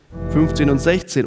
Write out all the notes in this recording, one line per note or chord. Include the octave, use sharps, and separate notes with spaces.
F1 E3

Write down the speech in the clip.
15 und 16.